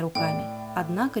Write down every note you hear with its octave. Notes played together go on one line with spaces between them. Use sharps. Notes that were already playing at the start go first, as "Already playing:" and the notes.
A2 D5 G5